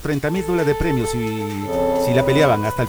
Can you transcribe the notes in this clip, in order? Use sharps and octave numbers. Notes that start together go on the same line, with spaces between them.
A4
F2 C#3 A4
B4